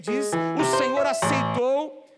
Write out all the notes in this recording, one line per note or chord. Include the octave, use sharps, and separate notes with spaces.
G#3
E3
C3
C5
E5
A1